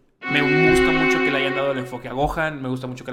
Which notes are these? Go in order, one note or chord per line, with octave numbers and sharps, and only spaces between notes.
C4 F#4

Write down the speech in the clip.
me gusta mucho que le hayan dado el enfoque a Gohan, me gusta mucho que